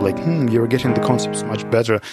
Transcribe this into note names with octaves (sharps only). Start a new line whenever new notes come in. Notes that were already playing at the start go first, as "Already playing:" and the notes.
Already playing: B2 G3 C#4 E4
G#2 D#3 G#3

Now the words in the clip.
Like, hmm, you're getting the concepts much better.